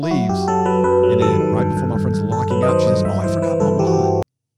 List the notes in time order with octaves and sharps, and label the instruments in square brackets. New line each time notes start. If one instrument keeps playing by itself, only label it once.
[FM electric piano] E4
F#3 F#4
F#2 G4
F#3 A4
F#3 B4
F#2 B4
F#3
D#3 A4
D#3
G2
G2
G2
G2
G2 A4
F#3 B4
D#5
D#3 C5
G2 D#5
G2 E5
E3 C5
E3 B4
G2 A4
E3 G4
F#4
G4